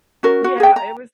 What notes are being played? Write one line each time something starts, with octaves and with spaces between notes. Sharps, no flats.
C#4 F#4 A#4
F#4
G#4 G5
A#5